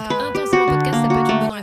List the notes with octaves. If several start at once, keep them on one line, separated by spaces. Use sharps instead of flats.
B4
G4
F#4
D3
A#3
F#4
A3